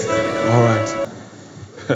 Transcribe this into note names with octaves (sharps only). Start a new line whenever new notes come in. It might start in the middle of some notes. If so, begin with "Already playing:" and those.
Already playing: C#5
E4
E4 D5
C#5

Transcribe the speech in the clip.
All right.